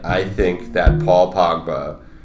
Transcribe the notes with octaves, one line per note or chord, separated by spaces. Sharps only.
G#2
A#3
D#3 F4